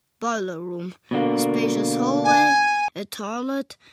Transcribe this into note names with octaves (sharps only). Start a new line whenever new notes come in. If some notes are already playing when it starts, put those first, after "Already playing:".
B2 D3 A#3
G#5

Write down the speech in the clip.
boiler room, a spacious hallway, a toilet,